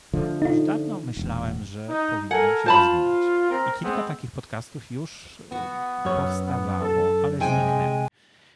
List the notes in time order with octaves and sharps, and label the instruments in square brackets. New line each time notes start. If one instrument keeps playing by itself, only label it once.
[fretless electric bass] D3 F3 A3
[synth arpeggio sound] D#4 F4
[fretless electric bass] E1
[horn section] D#4
[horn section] A4 A#4 G#5 [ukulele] F#5
[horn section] F4 [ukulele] C5 A5 B5
[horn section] C4 A#4
G#3 B3 C4
[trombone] B3 [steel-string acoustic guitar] F#4
[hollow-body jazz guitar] F#2 C#5
[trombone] B3
A4
[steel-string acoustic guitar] C3 G5 G#5 [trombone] G#3